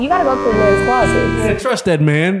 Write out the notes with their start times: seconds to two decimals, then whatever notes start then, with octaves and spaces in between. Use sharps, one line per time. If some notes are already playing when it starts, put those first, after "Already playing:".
0.11 G2
0.53 B1 G4
1.01 D#1 A#2 E4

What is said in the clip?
You gotta go through men's closets. Yeah, trust that man.